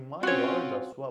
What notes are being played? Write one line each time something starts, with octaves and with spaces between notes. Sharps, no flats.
C4 C#4 F4 F#4 C#5